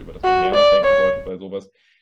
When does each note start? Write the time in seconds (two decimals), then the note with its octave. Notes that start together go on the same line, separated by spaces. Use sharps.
0.24 F#4
0.54 D5
0.84 C#5